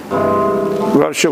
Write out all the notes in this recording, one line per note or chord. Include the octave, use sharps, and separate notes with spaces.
G2 C3 E3 G#3
F3 A3